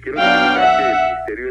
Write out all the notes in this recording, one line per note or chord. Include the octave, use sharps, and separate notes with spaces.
F#3 B3 D4 F5 G5
E5 F#5